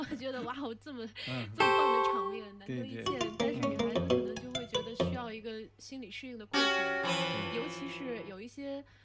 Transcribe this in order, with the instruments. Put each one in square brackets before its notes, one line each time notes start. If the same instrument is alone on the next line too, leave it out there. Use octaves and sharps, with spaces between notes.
[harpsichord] G4 [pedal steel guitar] A4 C5 [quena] C#6
[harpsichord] F#4
F4
A#3
C#4
A#3
F2
B2
G#5
F5
B4
F2
[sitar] C#4 F#4 G4
E3 F3 B4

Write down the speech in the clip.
觉得哇哦这么、嗯。这么棒的场面难得一见，但是嗯。女孩子可能就会觉得需要一个心理适应的过程。对，尤其是有一些